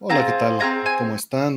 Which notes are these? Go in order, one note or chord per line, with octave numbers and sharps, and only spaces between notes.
C4 F4 G#4 A#5
C4 F4 G#4 A#5
G#5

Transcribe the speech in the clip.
Hola, ¿qué tal? ¿Cómo están?